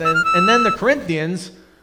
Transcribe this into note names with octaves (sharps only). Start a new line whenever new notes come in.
E6
F6
E6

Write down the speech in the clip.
And, and then the Corinthians